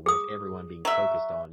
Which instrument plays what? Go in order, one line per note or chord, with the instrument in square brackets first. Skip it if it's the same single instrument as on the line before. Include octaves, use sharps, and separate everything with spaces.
[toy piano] G#4 D#6
[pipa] F#3 E5